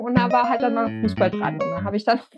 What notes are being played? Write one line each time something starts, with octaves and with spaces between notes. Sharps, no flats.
F#3
D#5
F5
C#4
A2
F#2
A2
G#3
D#3
C#5
G2